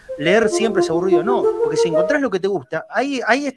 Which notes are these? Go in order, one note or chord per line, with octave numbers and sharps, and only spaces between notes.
C5
D#5
A4
F4
G4
F4
F4
F4
G4
A4
A#4
A#4
D#5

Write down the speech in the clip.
leer siempre es aburrido, no, porque si encontrás lo que te gusta, ahí, ahí es